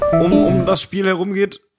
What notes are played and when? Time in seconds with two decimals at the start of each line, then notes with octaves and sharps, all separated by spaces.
0.02 D5
0.13 E3 E5
0.31 G#3 D4
0.49 C3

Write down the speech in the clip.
um, um das Spiel herum geht,